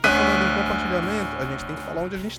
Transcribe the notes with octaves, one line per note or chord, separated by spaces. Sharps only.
D2 C#4 F#6 B6 D#7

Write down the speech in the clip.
tá falando em compartilhamento, a gente tem que falar onde a gente